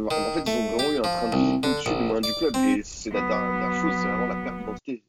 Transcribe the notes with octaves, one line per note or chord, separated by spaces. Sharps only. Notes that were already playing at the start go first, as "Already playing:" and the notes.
D#3
A3
G4
F3
C2
D3
A#1
D5
C4
F#3 B3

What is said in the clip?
en fait, ils ont vraiment eu un train de vie au-dessus des moyens du club. Et c'est la dernière chose, c'est vraiment la perte d'identité.